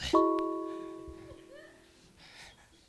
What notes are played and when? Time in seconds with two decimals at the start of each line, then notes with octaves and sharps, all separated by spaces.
0.13 E4 F#4 G#4 D#5 B5 C#6